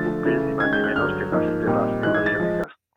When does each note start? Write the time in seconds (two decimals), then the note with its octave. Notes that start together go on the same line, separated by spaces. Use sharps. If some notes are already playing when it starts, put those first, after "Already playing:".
Already playing: D3 F3 A3 A6
0.25 C#3 E3 A3
0.60 D#3 G#3 C#4 G#6
0.73 G6
0.84 F#6
0.96 G2 D3 F#3 F6
1.32 G#2 F3 A#3 D#4
1.67 A#2 G3 C4 D#4
2.03 G#2 E3 G#3 F#6
2.15 G#6
2.26 A6
2.39 F3 G#3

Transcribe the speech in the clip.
cumplir ni más ni menos que en las estepas eurasiáticas.